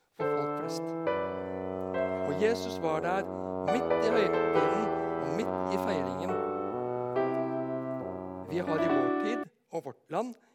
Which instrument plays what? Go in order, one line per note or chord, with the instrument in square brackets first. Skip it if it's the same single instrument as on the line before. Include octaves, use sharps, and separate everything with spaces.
[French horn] D3 [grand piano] A4 C5
[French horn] E3
[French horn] F#2 [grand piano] B4 D5
[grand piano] C5 E5
[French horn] E2
F#2
[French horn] E2 [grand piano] D5 F#5
[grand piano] B4 D5
A4 C5
A4 C5
G4 B4
[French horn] F#2
[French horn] G2 [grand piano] F#4 A4
[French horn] B2
[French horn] C3 [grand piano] E4 G4
[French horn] F#2
F#2
[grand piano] D4
E4
D4 F#4